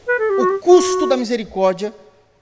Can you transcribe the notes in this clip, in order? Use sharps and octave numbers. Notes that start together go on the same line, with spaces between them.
B4
A4
G4
F#4
G4
F#4